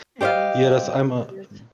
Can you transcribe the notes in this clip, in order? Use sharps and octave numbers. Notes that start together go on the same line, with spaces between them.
G4 C5 D5 D#5 F5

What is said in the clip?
Ja, da hast Ihr du das einmal-